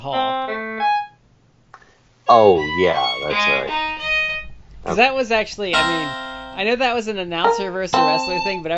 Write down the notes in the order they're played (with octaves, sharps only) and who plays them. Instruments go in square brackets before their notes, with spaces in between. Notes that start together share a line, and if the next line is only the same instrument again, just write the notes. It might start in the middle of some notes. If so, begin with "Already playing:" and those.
[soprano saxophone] C4
A3
G#5
[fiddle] C#5
B5
C#6
G#3
D#4
D#5
[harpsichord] C4 E5 F5 A#5
[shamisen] A#4
[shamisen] C4 [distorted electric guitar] A5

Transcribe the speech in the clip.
Hall. oh yeah, that's right. Because that was actually, I mean, I know that was an announcer versus a wrestler thing, but I